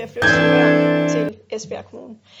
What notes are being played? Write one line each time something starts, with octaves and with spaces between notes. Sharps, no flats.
E3 C4 D4 A4 G6 G#6